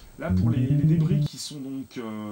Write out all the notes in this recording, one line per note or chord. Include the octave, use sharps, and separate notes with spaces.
F#2
A#2
B2
D3
D#3
D#3
D3